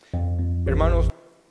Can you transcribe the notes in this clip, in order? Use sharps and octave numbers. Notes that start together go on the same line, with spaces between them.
F2
F2
A1